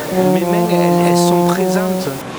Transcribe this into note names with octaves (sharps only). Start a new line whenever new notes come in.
F#3
F3
F3
F#3